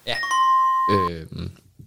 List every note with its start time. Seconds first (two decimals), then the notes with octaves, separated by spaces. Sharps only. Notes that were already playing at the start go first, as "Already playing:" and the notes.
0.15 A#6
0.23 C#6
0.31 C6